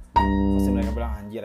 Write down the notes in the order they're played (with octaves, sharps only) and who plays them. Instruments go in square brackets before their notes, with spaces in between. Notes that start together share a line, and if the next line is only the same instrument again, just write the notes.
[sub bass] C2 [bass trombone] G2 [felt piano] A#5